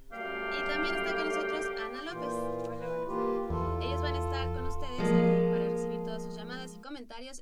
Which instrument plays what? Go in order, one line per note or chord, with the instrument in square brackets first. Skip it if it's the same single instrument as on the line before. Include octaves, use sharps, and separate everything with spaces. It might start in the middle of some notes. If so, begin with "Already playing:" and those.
[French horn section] F#2 G3 A3 [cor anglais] G4 [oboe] F5
[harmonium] A#2 E3 F4
E3 B4
A#3 F4 G4
[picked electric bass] E2 [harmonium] F4 A4
[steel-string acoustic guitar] F3 G#3 A#3